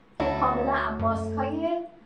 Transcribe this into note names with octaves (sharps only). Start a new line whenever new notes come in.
D2 F#3 E4 A4
F#2 A3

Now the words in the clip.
که کاملا ماسک های